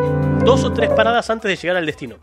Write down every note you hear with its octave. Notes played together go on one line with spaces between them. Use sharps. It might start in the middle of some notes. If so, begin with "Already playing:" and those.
Already playing: F2 D3 G3 C4 B4
C5
D5
C#5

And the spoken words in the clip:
dos o tres paradas antes de llegar al destino.